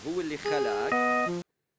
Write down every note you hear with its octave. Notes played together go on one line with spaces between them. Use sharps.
G#4
B3 D#5
F3